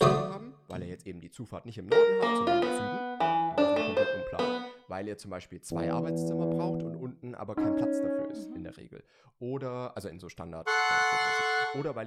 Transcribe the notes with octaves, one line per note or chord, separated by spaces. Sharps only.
D2 A3 F#4 D5 B5 D#6
A#4
A#3
F4
B3
E3
D4
A3
C5
B3
E2
C#4 D#4
A4 F#5 C6 C#6 F#6